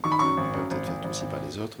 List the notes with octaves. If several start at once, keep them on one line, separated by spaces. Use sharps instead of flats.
D#3 C#6
B5
F#2 C#6
G#1
F#2
G#1
G#1
G#1
G#1